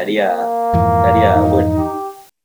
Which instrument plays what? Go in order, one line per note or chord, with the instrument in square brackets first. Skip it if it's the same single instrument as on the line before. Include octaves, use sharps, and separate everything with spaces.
[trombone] A#3
[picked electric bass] F2 G#2 E3
[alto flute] D#4
[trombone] G4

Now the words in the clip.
Estaría, estaría bueno.